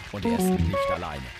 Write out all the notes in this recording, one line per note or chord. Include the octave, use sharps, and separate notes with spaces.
A#3
F#3
E2
C#5